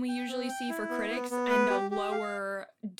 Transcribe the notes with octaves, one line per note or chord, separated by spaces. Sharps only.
G5
C4
G5
E4
B3
B3
B3
B4
G4
G4
F5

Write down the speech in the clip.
we usually see for critics and a lower